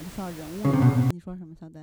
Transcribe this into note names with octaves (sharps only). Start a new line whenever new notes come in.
C#3
C3
B2